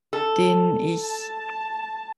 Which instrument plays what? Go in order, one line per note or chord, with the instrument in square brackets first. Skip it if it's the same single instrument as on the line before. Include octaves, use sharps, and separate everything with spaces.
[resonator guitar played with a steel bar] A4
[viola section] A5